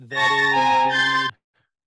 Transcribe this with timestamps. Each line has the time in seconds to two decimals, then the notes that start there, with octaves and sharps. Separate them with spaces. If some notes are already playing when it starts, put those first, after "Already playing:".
0.14 A5 C#6 A6 A#6
0.53 C4 G#5 A#5
0.91 C6 G6 A6